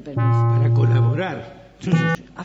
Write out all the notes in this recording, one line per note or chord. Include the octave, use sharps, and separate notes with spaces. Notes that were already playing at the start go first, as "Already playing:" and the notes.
A#2
E3